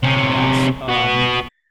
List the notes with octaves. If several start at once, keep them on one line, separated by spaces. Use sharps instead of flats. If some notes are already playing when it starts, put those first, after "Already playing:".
C3 C#4
B3 F#4